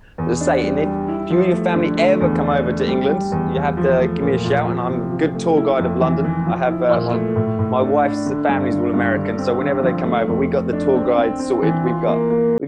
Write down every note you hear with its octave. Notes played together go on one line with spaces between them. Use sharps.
E2
D4
G3
G3
E4
F3
A3
D3
A3
E2
D4
A3
G3
G3
E2
E2
F3
A3
A#2
A#2
F3
C3
F3
A3
E4
F2
E3
E3
F3
E4
A#2
A3
A2
A2
D4
D4
D3
G2
D3
G2
D3
C4
D3
F3
A3
F2
A3
D4
C4
C4
C4
E3
F4
A#3
A#3